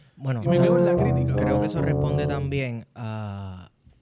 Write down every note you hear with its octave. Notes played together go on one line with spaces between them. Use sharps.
C#3 F3 F#3
E1 E2 C3 G3
G#2
F1 D2 C#3